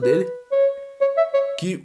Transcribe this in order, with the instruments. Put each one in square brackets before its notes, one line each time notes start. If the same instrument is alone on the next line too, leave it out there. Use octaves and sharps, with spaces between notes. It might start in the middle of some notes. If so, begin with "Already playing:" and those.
[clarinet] B4
C#5
C#5
E5
C#5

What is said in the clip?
dele. Que